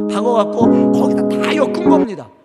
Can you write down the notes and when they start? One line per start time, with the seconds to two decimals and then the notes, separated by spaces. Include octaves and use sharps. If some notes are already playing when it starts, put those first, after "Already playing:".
Already playing: G#3 D#4
0.61 B2 G#3 C#4 B4
1.86 F#3 C#4 G#4